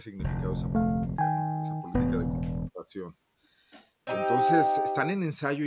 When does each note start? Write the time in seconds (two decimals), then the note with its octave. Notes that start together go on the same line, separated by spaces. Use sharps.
0.20 F1 D2
0.75 A3 F5
1.18 D#3 G5 G#5
1.94 E1 A2 B3
4.07 C4 D#4 G4